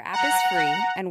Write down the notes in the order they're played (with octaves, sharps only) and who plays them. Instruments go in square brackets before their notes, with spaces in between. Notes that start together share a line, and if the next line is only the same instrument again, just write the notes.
[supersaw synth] F#5 A#5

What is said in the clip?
app is free and